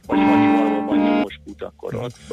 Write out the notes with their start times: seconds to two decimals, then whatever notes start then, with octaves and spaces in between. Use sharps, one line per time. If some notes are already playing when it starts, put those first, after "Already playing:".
0.12 G3 A3 D4
0.92 G#3 A#3 D4